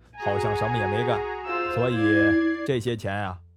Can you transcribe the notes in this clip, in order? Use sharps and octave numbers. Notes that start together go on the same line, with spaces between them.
F#4 G#4 G#5 A#5
F4 C5 E6
E4 D5 G#6 C7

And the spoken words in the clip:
好像什么也没干，所以这些钱啊，